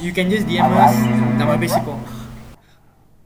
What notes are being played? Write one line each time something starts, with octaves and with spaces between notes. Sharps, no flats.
B2 A3